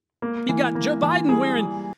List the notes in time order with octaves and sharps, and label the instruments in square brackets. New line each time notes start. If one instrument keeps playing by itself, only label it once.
[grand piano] A#3
E3
A#3
E3
G3 G#4
G3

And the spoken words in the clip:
You've got Joe Biden wearing